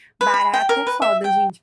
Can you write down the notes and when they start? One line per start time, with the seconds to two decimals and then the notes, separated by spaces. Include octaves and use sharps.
0.21 B4
0.34 B5
0.54 G5
0.69 A#4
0.87 B4
1.02 E5
1.24 G5